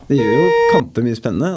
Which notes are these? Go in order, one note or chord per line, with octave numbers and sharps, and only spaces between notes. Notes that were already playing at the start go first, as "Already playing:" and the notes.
A#4